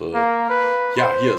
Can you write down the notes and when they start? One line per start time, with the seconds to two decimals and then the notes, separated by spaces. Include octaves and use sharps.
0.14 A#3
0.50 B4
0.98 C5